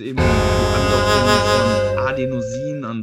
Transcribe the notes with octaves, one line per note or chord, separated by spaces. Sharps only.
G1 E2 G2 G#3 F#4 A4 C5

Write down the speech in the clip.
eben die Andockung von Adenosin an